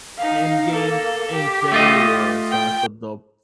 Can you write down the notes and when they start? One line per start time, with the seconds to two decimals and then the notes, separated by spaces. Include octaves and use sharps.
0.17 D#4 F5
0.70 A#3 A4
1.33 G4
1.72 A3 F4 D#5
2.51 G5